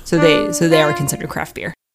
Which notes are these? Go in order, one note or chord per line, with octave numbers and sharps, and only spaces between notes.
D4
F4